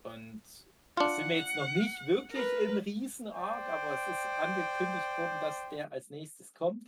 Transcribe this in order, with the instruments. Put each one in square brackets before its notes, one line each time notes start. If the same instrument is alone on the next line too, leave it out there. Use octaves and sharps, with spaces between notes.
[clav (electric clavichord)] D4 F4 [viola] F#5
[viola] A#4 B4
[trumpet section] C5 D5 G5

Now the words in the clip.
Und das sind wir jetzt noch nicht wirklich im Riesen-Arc, aber es ist angekündigt worden, dass der als nächstes kommt.